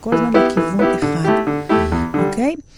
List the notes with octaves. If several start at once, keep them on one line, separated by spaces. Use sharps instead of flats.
E3
B3 E4 G4
E3
B3 E4 G4
D3
A3 E4 G4
D3
A3 E4 G4
E2
D3 G3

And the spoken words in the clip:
כל הזמן לכיוון אחד, אוקיי?